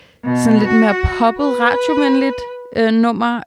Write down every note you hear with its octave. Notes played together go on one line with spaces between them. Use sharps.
B2
F#4
B4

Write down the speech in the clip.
sådan lidt mere poppet, radiovenligt øh, nummer.